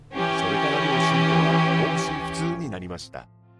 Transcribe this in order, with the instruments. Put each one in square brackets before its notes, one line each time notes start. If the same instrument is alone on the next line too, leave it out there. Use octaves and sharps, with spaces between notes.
[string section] E3 C#4 G4